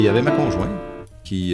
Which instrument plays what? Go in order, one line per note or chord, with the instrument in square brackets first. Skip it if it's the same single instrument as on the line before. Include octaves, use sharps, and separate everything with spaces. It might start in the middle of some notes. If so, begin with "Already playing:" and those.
Already playing: [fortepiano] A3 [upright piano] F4
[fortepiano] F3
[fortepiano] D3 [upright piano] E4
[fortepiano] D4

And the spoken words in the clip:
y avait ma conjointe qui